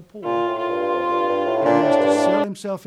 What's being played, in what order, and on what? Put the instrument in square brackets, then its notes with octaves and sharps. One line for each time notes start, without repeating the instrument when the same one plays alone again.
[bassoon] A#2 [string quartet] F4
[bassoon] A2
[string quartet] F4
[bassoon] G2
F2
G2
G2
A2
[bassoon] A#2 [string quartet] D4
[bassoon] A2
G2
A2